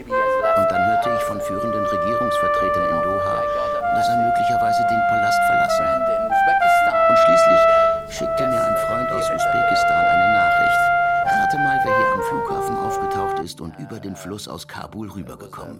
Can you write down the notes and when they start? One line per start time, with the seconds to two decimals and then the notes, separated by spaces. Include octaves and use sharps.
0.11 C5
0.42 E5
0.73 F5
1.03 D5
1.35 D5
3.82 F5
5.68 E5
5.99 E5
6.30 G5
6.60 F5
6.92 E5
8.16 E5
9.39 F5
11.25 G5
11.55 G5
11.86 C5
12.17 A#4
12.48 G4